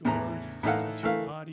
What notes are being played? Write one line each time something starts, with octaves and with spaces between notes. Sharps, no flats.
E2 A2 E3 A#5
A2 E3 D#4 A4 F5 F#5
E3 A3 A#4 F5